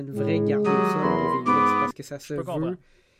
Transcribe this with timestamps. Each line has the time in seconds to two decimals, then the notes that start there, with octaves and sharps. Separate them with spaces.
0.14 A2 G#3
0.65 D#3 F#3 G4 D#6
1.03 E2 A#4 B5 C6
1.46 G#2 B3 D6